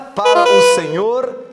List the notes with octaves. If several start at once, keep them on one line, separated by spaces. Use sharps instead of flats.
B4
F4
B4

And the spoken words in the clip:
para o Senhor